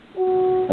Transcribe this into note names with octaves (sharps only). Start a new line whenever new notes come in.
F#4